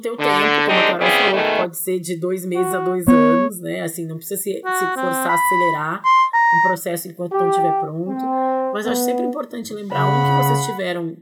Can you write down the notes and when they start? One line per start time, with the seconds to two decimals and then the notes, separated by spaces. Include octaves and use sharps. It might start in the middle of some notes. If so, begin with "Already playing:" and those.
0.19 D3
0.68 D3 G#3 C4 D4 D#4 G4
0.98 C#3 G3 B3 C4 E4 G#4
1.32 B2 D#3 G#3 A3
2.56 F#4
3.08 B3 C#5
4.65 F#4
4.96 C4
5.29 B5
6.05 C6
6.34 A#5
7.31 G4
8.07 C4
8.85 B3
9.92 C#3 F#5 B5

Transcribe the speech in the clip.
teu tempo, como a Carol falou, que pode ser de dois meses a dois anos, né? Assim, não precisa se, se forçar a acelerar um processo enquanto não estiver pronto. Mas eu acho sempre importante lembrar, um, que vocês tiveram